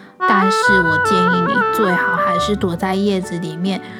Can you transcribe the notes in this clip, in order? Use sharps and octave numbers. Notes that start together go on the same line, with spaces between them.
F#4
A4
B4
B4
A4
B4
A4
C#5
B4
A4
C#5
B4
D5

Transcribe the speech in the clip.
但是我建议你最好还是躲在叶子里面，